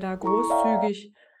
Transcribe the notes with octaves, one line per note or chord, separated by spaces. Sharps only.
E4 A4 A#5 C#6
C#5 D5 E5 F5 G5 A#5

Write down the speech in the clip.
da großzügig